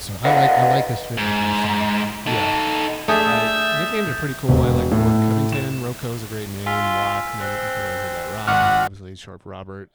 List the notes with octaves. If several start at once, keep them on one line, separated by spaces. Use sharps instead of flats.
B4 D5 D#5 F5 F#5
G#2
D#4 A4
A3 D4 G#4 E5 D#6 G6 A6
E1
A2
E7
F4 G#5 E6 B6
C4 F#6
G#1 F#4 F#5 D6 F6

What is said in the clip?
So I like I like his fit with Minnesota. yeah. Uh, nicknames are pretty cool. I like Lord Covington. RoCo's a great name. Rock, never really heard that. Rob, obviously short for Robert.